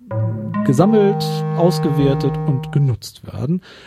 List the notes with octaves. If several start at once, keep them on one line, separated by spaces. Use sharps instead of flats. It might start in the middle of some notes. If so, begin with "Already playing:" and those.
A2
G#3
D#3
A#1